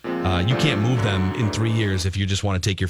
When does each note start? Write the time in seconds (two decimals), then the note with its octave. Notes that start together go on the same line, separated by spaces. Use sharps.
0.04 A#2 F3 G#3 C4
0.50 C2 A#2 F3 A3 D4
0.97 F#2 D3 F#3
1.42 G#2 E3 A3 D4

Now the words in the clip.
Uh, you can't move them in three years if you just want to take your